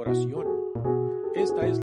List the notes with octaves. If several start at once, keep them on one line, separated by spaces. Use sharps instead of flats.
B2 E4 F#4
G4 A4
F#4 G#4
A#2
B2 F#4 G#4
G4 A4
F#4 G#4
F#4 G#4
A#2 E4 F#4